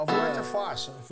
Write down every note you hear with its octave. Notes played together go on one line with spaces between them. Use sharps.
B3 F#4 A4